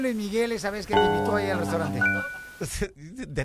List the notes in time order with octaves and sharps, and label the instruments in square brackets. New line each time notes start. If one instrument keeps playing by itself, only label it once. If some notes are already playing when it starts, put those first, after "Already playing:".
[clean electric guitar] G2 F#5 [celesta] G#4 A5
[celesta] F#6 D7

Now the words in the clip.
Luis Miguel esa vez que te invitó ahí al restaurante? de,